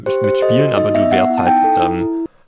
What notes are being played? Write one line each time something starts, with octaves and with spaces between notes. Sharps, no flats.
G4 C5
G4 C5
A4 D#5
F#4
D#4 D#5
B3 E5
B3 F#5
E4
A5
D#4 G5
A4
E4
E4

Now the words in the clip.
mitspielen, aber du wärst halt ähm,